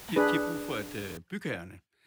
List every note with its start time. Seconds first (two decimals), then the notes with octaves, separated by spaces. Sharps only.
0.16 D4 G#4 B4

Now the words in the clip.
De, de har brug for, at øh, bygherrerne